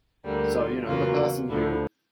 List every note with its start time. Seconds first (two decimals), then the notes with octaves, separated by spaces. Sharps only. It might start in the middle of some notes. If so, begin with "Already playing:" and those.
0.25 D2 D3 G3 A#3
0.56 F4
0.87 E2 C#3 F#3 A#3 F4
1.49 D2 D3 F3 E4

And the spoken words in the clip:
So you know, the person who